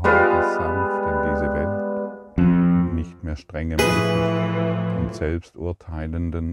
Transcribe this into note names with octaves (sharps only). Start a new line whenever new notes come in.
G3 G#3 B3 F4
F2
A2 E3 F3 G#4 B4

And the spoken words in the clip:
heute sanft in diese Welt und nicht mehr strengen Blickes und selbsturteilenden